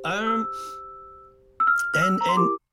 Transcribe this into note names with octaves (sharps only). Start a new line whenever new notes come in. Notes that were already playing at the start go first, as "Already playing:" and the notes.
Already playing: G4 C5
E6
E6
F6
F6
E6
A#5
C6
E4 G4 A#4 D6